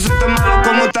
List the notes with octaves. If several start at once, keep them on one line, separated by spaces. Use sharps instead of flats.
B4
A#3
G4
B3
C5